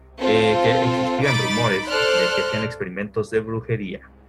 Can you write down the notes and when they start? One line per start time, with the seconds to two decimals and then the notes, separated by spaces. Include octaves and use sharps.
0.19 C4 F4 A4
1.24 D#4 B5 D6 A6 D7
1.87 A4 C5 D5 C6 F6 F#6